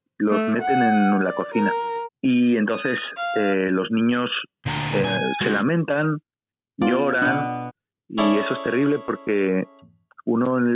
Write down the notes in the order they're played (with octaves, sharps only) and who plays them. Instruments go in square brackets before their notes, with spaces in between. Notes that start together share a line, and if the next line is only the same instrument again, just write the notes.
[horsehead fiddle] A3
F#5
D5
A#4
[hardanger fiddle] D#6
F5
[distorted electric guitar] D2 [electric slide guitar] A#2 D3 A#5
[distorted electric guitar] G#5
[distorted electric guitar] G#3 C#4 [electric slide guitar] F#4
[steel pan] B3 F4 [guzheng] D5
[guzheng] B2 B3 [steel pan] D4
[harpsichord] C#4 E4 G#4 A4 D5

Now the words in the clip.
los meten en la cocina y entonces eh, los niños eh, se lamentan, lloran, y eso es terrible porque uno